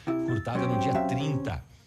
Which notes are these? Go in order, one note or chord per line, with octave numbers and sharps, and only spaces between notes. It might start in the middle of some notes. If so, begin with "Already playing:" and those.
C3 E4
E6 A6
F#3 C4 C#4 G4
F#3 E5 F5
C3 C#4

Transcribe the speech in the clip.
furtada no dia 30,